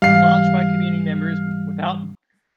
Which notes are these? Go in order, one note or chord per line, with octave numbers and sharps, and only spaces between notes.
G#2 E3 G3 F5 C7